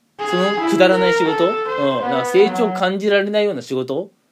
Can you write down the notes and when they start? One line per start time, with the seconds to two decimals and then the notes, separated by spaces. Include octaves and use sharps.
0.19 G#4
0.60 E4
0.90 A#4
1.26 A4
1.68 C5
2.01 B3
2.45 F#3